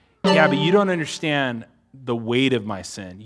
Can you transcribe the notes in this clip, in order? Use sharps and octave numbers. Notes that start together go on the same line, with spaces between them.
F#3 G4 D5 A5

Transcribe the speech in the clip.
yeah, but you don't understand the weight of my sin.